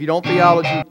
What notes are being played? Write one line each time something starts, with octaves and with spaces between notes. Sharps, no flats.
B2 D#3 D4 G4
B1 C#3 C5 D#5 G5